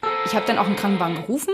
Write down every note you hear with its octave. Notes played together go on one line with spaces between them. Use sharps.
A#3 B3 A4 C5 E6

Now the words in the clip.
ich habe dann auch einen Krankenwagen gerufen,